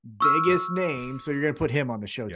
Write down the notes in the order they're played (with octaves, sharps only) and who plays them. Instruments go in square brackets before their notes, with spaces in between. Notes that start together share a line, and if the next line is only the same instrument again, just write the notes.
[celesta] C#6 E6 F6